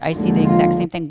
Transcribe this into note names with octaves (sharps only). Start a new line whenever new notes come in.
D#2 D3 F3 G#3 F4
F4